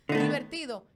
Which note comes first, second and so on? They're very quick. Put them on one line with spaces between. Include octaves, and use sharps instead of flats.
D3 D#4 A3 B3 D#3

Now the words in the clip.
divertido.